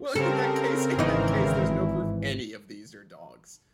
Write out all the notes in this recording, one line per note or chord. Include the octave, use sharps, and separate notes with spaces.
C#3 C4 G4 A4 A#4
G#1 E3 D#4 E4